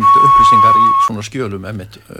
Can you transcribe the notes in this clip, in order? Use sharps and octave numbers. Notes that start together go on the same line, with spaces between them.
C#6